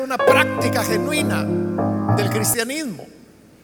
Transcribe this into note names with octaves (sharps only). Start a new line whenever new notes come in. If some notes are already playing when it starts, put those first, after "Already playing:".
C#5
G#1 C5
G#1
F3
G#2
F3
G#1
A#1